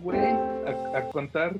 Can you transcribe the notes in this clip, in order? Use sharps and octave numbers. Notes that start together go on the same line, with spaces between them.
A3 C4 G4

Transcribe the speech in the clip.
güey a, a contar